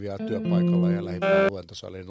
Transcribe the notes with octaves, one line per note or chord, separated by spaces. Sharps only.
A3
F3
G3